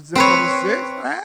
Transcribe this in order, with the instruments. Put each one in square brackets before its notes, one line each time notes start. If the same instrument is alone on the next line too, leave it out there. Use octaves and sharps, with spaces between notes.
[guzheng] C4 B4 C#5